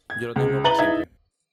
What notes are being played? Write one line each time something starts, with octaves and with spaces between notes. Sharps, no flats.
G#6
C#2
E4 B4 A#5 A6 F#7 G7
D#4 E4 E5 G#6